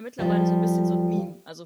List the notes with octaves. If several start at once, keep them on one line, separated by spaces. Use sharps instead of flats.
F2 G#2 F3 G3